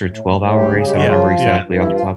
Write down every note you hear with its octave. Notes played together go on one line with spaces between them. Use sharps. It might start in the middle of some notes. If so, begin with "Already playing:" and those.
A2
A2
A2
D2 G3 G4
C#3
G#4
G3 G#3 G4
F#3 F#4
C#3
F3 F4
G2
G2
G2
G2
F2 E3 E4
F3 F4